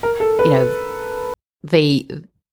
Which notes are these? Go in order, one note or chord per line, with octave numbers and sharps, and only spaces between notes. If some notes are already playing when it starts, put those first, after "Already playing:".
A#4
A4
B4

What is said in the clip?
you know, the